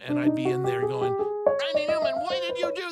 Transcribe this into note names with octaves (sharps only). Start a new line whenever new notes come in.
D4
D4
D#4
F#4
G4
G#4
G4
G#4
C#5
D5
D#5
E5
F5
C5
B4
C#5